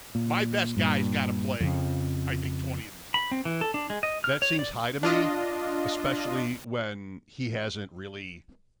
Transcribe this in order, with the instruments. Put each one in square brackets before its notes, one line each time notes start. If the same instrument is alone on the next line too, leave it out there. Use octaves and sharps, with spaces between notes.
[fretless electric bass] A#2
G2 A#2
F2 C#3 F3
[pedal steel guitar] B5
C4
E3
A4
D4
G#3
D#5
F6
C#5
D5
[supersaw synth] D4 F4 D#5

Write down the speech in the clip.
my best guy's got to play. I think twenty of these games. That seems high to me, especially when he hasn't really.